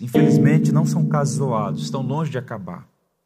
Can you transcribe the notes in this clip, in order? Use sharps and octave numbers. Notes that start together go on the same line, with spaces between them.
D3 D#3 G#3 A#3